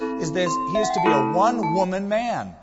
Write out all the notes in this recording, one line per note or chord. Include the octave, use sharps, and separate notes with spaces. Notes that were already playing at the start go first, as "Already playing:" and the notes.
Already playing: C4 E4 A4 B5
C6
E5
F#5
G5
A5
A3 E4 A4 B5
A5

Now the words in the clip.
is that he is to be a one woman man.